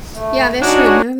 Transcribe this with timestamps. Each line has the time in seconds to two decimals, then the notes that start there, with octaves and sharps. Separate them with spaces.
0.15 A3
0.61 D4 D#4 F#4 C#5 G#5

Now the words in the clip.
Ja, wäre schön, ne?